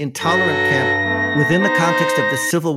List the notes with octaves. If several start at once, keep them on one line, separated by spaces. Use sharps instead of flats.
G2 F#3 A4 A#6
A3 B3
D#4 C5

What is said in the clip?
intolerant camp within the context of the civil